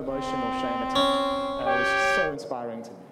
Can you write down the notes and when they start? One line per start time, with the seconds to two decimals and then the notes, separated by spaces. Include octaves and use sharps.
0.12 C4
0.96 C#4
1.67 G4 C#5 G5